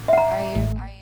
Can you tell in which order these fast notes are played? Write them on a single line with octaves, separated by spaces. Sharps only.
E5 F#5 A#5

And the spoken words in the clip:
Are you,